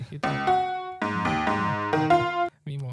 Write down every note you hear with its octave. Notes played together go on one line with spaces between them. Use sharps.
C#2
F#4
G#2
D#2
G#2
D#3
F4